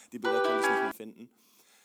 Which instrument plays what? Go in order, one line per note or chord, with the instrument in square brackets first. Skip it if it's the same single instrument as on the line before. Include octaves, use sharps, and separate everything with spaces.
[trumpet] G4 [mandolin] B4
[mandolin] E4
C#4